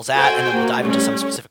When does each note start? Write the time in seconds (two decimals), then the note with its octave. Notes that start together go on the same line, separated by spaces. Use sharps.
0.14 F#4 A4 C5 G5 G#5
0.53 A#3 F#4
0.82 G3 A3 C#4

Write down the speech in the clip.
is at, and then we'll dive into some specific